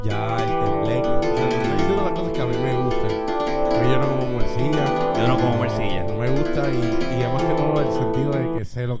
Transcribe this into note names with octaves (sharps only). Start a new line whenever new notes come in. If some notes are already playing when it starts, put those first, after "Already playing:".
Already playing: B3
E3 G4 B4
E3
G4 B4
E3
D3
G3
B3
B3 F4 A4
B3 E4 G4
E4 G4
B3 F4 A4
A3 F4 A4
E3
A3
B2 B4
B2 G4 B4
B2
A3 F4 A4
A3 E4 G4
A3 D4 F4
D4
D3 C4 E4
B3
D4 E4 F4
B3
B2
B2
A3
E3
B3 G4 B4
B3 D4
E3 C4
C3 F4
E4
C3 D4 F4
C3
A3
D3
D3
B3 E4
F4
B3 E4
F4
G3 E4
F4
C3 E4
F4
E3 C4 E4
C3
E3 F4 A4
E3
A3
B3
B3
E3